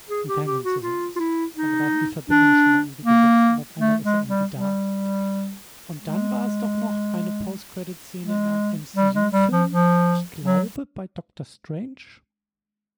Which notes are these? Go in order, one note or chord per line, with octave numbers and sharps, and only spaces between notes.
G#4
G4
G4
F#4
F4
F4
E4
D#4
D4
A#3
A3
G#3
G3
G3
G#3
G#3
G3
G#3
G3
F3
F3
F#3